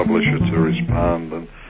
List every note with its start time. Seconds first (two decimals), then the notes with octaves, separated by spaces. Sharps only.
0.06 A3
0.25 D3 B3
0.40 D2 G#2 F3
0.56 E3 F3 A#3
0.88 A#1 D#2 A#2